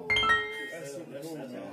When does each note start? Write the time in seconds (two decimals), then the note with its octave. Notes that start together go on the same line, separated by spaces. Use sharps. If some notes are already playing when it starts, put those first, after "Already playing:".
0.10 C7
0.16 G7
0.23 E6
0.29 A#6